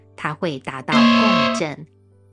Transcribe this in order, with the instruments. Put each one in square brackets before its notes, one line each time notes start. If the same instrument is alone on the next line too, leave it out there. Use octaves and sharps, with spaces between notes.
[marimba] A#3 [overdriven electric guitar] C5 C#5 [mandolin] D#5 E5